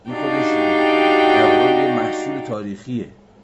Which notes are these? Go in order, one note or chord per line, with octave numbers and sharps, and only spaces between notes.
D4 D#4 F#4 G4 F5 G5